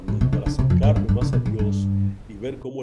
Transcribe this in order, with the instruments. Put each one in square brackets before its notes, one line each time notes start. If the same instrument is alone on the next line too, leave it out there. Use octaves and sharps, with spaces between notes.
[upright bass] G#2
B2
D3
D3
C3
F2
G#2
G2
G2
D3
B2
G#2
G2